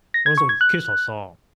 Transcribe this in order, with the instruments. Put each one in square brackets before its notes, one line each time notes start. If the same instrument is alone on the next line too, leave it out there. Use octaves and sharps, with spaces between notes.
[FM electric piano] A#6
G#6
C#6
G#6
F#6